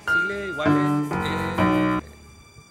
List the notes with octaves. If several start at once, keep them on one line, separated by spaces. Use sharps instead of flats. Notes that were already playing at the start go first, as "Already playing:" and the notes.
F6
D3
F#1
B1